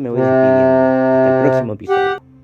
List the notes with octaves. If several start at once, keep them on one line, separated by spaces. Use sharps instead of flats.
C3
G4 F#5